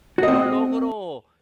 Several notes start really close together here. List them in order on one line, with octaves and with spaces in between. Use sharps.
F#4 D#5 C4